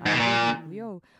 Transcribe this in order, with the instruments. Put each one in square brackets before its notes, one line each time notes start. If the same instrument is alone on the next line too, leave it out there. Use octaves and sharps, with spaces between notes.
[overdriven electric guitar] G#2
B2
A#2